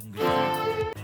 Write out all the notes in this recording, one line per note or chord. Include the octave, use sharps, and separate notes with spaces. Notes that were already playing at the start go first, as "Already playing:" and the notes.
D3 F3 C4 A4